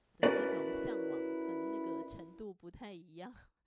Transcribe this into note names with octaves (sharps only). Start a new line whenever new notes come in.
C#4 E4 F#4 A#4 B4 D5